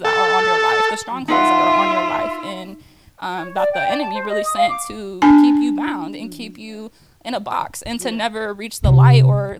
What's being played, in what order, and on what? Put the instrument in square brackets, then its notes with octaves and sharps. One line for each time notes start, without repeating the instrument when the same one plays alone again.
[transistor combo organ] A4
[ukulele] D#4 B4 F#5 [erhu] F4 [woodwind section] E5
[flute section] C#5
D5
G5
D5
A5
C5
D#5
D#6
F5
D6
[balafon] D4 G#5 A5
[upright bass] C3